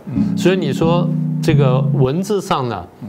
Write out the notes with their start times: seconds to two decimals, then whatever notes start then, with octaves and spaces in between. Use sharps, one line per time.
0.16 F3 G#3 C#4
0.83 D#3 F#3 B3
1.49 C#3 E3 A3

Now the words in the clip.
嗯，所以你说这个文字上呢，